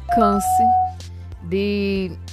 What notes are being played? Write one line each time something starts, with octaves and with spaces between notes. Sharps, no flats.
F5
E6
F#5
F#5